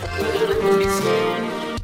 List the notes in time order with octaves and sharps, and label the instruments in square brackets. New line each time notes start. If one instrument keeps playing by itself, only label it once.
[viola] D#3 [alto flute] G4
[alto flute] A4
G4
A4
G4
A4
[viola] G3 [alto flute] G4
[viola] F3 [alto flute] A4